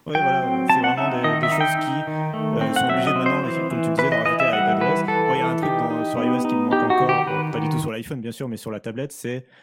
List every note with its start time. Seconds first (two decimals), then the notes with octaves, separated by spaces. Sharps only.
0.15 F#3 G5
0.43 C4
0.70 C4 A5
0.84 F#5
0.97 D#4 E5
1.24 D#3 D#5
1.43 E5
1.52 D#4
1.61 G5
1.79 D#4
2.07 D#3
2.34 A3
2.61 C4
2.76 F#5
2.88 F#3 E5
3.07 D#5
3.16 C4
3.26 C5
3.43 E3
3.71 E3
3.98 E3 B4
4.12 D#5
4.26 E3 D#5
4.40 E5
4.53 G3 F#5
4.81 E3 B4
5.08 E3 A4
5.35 E3
5.62 D#4 G4
5.90 D#4
6.17 B3
6.45 D#4
6.72 D#4 G4
6.90 F#4
7.00 D#3
7.09 G4
7.27 D#3 B4
7.54 D#3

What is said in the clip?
Oui, voilà, c'est vraiment des, des choses qui euh, sont obligées de maintenant, comme tu le disais, de rajouter à iPadOS. Bon, il y a un truc dans sur iOS qui me manque encore, euh, pas du tout sur l'iPhone bien sûr, mais sur la tablette, c'est